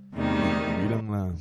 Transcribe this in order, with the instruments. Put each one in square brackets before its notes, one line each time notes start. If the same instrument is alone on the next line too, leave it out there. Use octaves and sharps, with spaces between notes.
[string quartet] E2 C3 D#3 G3 D#4 [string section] A3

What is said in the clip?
Nah, dibilang lah.